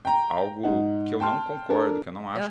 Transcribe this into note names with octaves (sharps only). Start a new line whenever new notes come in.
G5 A#5
G#2 D#4 F#5
G5 A5 C6 F6
D4 A4 A#4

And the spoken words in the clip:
algo que eu não concordo, que eu não acho uhum.